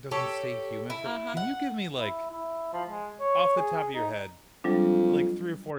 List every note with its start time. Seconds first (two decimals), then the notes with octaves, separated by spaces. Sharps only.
0.11 G4 A4 C#5
0.90 E4
1.37 F#5
1.98 E4
2.31 E4
2.73 F3
2.88 G#3
3.20 C#5
3.57 G#4
3.95 D#4
4.64 F2 F#3 G3 D4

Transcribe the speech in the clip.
doesn't stay human for, Uh-huh. can you give me like off the top of your head, like three or four